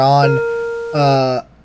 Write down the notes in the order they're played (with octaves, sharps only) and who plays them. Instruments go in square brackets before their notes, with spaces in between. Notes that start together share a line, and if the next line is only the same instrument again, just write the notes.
[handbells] A#4